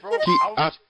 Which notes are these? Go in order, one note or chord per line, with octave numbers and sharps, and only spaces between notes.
A#4
D#5
C6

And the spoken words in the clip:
qui a